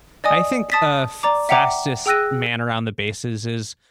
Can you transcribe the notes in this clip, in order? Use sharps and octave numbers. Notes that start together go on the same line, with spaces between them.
D5 D#5 G#5 D#6
A5 D#6 A6 B6
D5 A#5 D6
E5 F#5 G5 A#5 D6
G#4 G5 E6 F#6 A#6 D#7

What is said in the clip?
I think a f- fastest man around the bases is